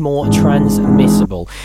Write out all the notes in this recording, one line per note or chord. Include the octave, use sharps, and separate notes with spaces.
G#1 G#2 E3 G#3 D4
G#1 G#2 E3 G#3 D4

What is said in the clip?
more transmissible.